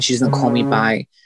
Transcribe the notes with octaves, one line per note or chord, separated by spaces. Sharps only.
C#3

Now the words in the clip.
She doesn't call me by,